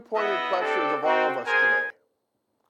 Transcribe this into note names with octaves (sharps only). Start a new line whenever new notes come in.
B3 E4 B4 D#5 E5 F#5
C4 D4 G4 A4
C4 F#4
B3 G#4 A#4 C5 G#5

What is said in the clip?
pointed questions of all of us today.